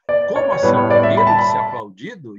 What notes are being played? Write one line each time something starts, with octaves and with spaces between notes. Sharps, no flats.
D5
C#5
C#5
A2 G3 B3 B4
C#5
D5
E5
B5
A5
B5